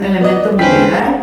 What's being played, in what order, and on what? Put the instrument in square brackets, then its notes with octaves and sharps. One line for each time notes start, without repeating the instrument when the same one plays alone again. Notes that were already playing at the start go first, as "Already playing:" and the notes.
[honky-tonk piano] B3 D5 D#5
[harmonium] E2 C#4 G5 [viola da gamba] B4 C5 [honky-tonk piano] B6